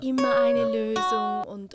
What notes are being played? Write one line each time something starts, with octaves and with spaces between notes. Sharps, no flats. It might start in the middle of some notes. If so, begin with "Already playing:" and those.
C#5
F#4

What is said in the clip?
immer eine ja. Lösung und,